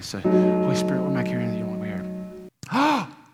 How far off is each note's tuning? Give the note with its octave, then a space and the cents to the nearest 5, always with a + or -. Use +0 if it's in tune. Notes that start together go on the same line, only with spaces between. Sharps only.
F#3 +0 A3 -35 D#4 +0